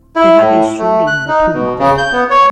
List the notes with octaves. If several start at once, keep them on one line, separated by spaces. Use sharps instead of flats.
E4
A2
A3
F#6
D#4
B2
C#3
G6
B3
C#5